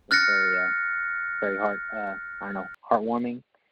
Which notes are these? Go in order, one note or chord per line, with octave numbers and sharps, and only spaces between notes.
F6 F#6 A6 A#6 C#7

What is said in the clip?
That's very uh, very heart uh, I don't know heartwarming